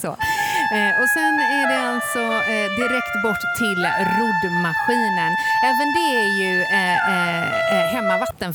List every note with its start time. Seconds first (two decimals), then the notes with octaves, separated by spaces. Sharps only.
0.20 A5
0.38 G#5
0.55 A5
0.73 G#5
1.24 G#5
1.38 A5
1.51 G#5
1.64 E5
1.77 D5
2.30 D5
2.82 F5
3.86 A5
4.79 G#5
4.90 A5
5.44 A5
5.96 A5
7.00 F5
7.52 E5
8.05 E5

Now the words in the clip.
så. Eh, och sen är det alltså eh, direkt bort till roddmaskinen. Även det är ju eh, eh, eh hemmavatten